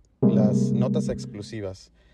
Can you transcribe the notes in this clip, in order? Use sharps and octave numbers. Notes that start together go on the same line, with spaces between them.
C3 G3 G#3 A#3